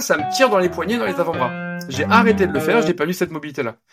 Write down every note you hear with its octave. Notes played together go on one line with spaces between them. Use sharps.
F#4
E2
B3
C#4
F3
G2
F2
D#3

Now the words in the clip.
Ça me tire dans les poignets, dans les avant-bras. J'ai arrêté de le faire, j'ai pas eu cette mobilité-là.